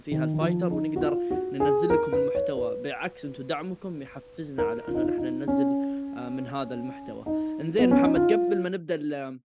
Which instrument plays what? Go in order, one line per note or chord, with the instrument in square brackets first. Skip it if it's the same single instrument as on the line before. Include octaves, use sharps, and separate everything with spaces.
[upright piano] D#3
D#3
F3
D#4
F#4
F4
F#4
G#4
A#4
B4
C#5
B4
A#4
F4
D#4
F4
D#4
C#4
D#4
B3
C#4
D#4
F4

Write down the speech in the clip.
فيها ال fighter ونقدر ننزل لكم المحتوى. بعكس أنتم دعمكم يحفزنا على أنه نحن ننزل آه، من هذا المحتوى. إنزين محمد قبل ما نبدأ